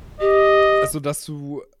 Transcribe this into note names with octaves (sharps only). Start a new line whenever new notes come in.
G4 D#5